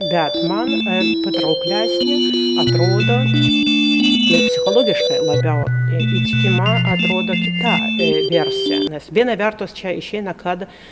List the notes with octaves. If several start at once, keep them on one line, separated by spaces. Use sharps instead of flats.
D5
E4
A3
E4
C5
F4
B3
F4
B2
A3
D4
A3
B3
B4
D5
B4
B2
B2
A3
B2
F3
A3
F3
A3
G4
G4
D4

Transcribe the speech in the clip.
Bet man e, patrauklesnė atrodo, ir psichologiškai labiau e, įtikima atrodo kita e, versija. Nes viena vertus čia išeina, kad